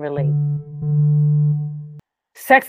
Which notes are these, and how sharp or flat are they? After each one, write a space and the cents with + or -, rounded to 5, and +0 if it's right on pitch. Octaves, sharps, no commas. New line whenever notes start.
D3 -5
D3 +20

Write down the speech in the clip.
relate. Sex